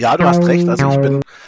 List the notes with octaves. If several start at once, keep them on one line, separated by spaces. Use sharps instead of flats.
F3
C#3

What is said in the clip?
Ja, du hast recht. Also ich bin